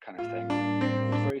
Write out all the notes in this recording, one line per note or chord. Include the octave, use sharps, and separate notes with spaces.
A2 G3 A#3 F4
D4
C4
D4